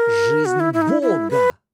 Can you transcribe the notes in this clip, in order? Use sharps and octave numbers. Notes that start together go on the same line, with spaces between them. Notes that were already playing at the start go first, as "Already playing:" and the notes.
Already playing: A#4
F#4
E4
E4
D#4
E4
E4
B4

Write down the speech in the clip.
жизнь Бога?